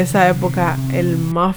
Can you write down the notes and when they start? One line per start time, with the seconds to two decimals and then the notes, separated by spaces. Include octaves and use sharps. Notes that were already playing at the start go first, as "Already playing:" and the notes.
Already playing: C3
0.10 D#3
0.32 C3
0.55 C3
0.77 C3
1.00 C3